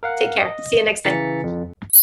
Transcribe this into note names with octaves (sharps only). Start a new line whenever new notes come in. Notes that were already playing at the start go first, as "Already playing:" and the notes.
A#4 F5 F#5
D#5
C#3 E3 A#5 A6 B6 C#7
F2